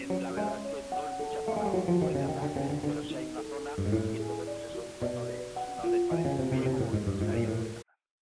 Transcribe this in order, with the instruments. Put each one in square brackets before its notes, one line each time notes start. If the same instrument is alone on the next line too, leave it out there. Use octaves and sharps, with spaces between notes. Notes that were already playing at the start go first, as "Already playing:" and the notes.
Already playing: [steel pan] C#4
[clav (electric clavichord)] F#3 [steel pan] C#5
[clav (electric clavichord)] G#3 [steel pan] E5
[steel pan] C#5
F#5
A4
[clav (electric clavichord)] A3 [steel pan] F5
[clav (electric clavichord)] G#3
G3
[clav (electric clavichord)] F#3 [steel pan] F#4
[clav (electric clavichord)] F3
[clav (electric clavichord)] D#3 [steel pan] F#4
[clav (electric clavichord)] C#3
[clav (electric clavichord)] D#3 [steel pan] G5
[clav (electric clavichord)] D3
[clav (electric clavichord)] C#3 [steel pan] B4
[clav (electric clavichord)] D3
[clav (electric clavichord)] D3 [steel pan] D#4
[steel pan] D#4
A4
A4
[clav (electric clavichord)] G2
G#2
[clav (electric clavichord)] A2 [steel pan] E4
[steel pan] G#4
D5
F#4
[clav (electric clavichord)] B2 [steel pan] D5
[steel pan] B4
F#5
F4
[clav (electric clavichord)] E3 [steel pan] D#5
[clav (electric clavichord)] C#3
[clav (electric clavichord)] C3 [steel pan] C5
[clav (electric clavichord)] C3
[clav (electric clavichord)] C3 [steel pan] E4
[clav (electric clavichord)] A2
[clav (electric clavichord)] G#2 [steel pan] G4
[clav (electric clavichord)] G2
[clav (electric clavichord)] G#2 [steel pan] F4
[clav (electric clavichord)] A#2
[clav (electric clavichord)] A2 [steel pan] A#4